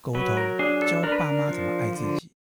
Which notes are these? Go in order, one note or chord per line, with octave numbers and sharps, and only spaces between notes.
F#3 B4
A#4
D4 G#4
A4
D4 A#4
B4
A#4
F3
D3